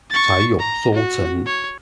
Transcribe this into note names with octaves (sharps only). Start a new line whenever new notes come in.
C#6 A6
A#5
F#4
C#5